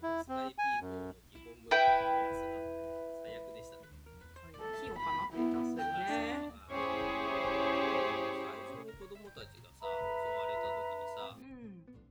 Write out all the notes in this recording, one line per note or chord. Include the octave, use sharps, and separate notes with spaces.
E4
C4
G#5
F#2
E4 B4 G5
A4
B5
B3 E4
G5
D4
C#4 E4 G4 G#4 C5 C#5
B4 E5 A#5 B5